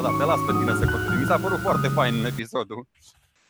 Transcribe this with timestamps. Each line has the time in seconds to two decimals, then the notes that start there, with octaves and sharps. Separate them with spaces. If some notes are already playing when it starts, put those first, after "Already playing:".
Already playing: G#2 D#3 F#3 C#4
0.09 C#6
0.29 C#6
0.49 A#1 G#2 F#3 D#6
0.68 F6
0.88 F#6
1.08 C2 A#2 F3 A#3 F6
1.28 F6
1.47 F6
1.67 F#1 F2 C#3 G#3 D#6